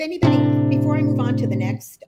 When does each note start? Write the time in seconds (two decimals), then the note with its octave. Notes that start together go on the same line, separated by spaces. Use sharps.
0.23 A2 C3 D4